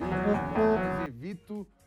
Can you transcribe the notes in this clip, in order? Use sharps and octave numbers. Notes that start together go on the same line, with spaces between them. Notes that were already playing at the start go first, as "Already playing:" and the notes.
Already playing: E2
F#3
G#3
E2
E2 A3
F#3